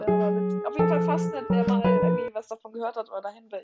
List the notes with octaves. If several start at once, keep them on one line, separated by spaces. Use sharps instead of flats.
F#3 G#4
F3 A4
F#3 A#4
G3
F#3 B4
F3